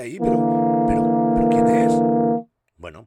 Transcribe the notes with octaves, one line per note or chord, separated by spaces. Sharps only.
D3 E3 A#3